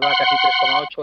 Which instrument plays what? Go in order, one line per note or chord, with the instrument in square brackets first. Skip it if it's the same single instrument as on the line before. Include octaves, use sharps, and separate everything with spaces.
[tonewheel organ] F#5 C6